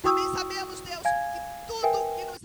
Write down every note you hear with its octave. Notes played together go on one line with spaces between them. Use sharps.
E4 F#4 G5 C#6 D#6 E6
F5 G#5 G#6
A#4 B4 E5 G5 G#5